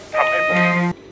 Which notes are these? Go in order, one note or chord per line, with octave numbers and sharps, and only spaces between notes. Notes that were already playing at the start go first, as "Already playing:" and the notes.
D#5
F3